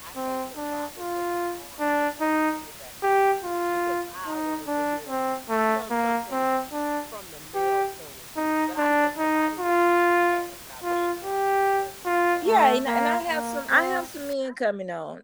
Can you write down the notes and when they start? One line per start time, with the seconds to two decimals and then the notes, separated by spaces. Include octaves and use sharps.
0.16 C4
0.57 D4
0.98 F4
1.80 D4
2.21 D#4
3.03 G4
3.44 F4
4.27 D#4
4.68 D4
5.08 C4
5.49 A3
5.90 A#3
6.32 C4
6.72 D4
7.55 G4
8.37 D#4
8.78 D4
9.18 D#4
9.60 F4
10.83 F4
11.24 G4
12.05 F4
12.47 A3
12.87 A#3
13.30 A#3
13.70 C4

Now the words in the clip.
I hate that Robert wasn't on. He wasn't able to get back on because I wanted to hear, you know, something from the male point of view. But I know somebody that you should ask. I'll tell you off the show. that I yeah, and, you and I have some I have some men coming on,